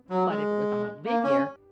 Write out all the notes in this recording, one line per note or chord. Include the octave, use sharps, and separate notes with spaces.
F#3
G#3
A#3
C#4